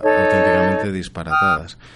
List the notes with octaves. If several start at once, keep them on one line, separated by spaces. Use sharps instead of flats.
D#4 A4 C#5
G5 D#6 F6